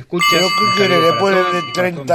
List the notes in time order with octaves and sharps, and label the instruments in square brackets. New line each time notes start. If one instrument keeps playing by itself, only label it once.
[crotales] D6 C7 F#7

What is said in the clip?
escuchas. ¿Pero qué quiere después de 30